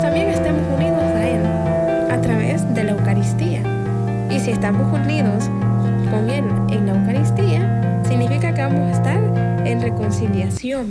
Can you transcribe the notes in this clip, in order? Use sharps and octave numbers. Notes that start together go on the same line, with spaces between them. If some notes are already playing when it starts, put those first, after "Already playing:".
Already playing: E3 A3
F2
F2
A3
E3
F2
F2
A3
E3
G4
A#2
D4
G3
G4
A#2
D4
G3
G4
A#2
D4
G3
C#4
A#2
A#3
G3
C#4
A#2
A#3
G3
C#4
A#2
A#3
G3
A#2
A#2
A#3
F3
A#2
A#2
A#3
F3
A#2
A#2
A#3
F3
G2
G2
G3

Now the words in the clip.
también estemos unidos a Él a través de la Eucaristía. Y si estamos unidos con Él en la Eucaristía, significa que vamos a estar en reconciliación,